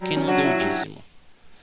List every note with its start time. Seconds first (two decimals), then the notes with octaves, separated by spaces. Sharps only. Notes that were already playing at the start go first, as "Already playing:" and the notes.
Already playing: F#3 G3
0.16 C#4
0.28 F#3 D4
0.44 E4
0.60 G4